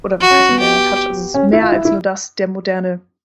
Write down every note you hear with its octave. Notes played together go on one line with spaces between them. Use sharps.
F#4
C#4
B3
G4
C#4
E4
F4
E4
E4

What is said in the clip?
Oder was heißt moderner Touch? Also es ist mehr als nur das, der moderne